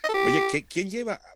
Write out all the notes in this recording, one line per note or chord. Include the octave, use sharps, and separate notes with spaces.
D#5
A4
G4